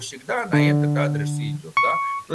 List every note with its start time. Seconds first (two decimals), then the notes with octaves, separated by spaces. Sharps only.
0.53 D3
1.77 C#6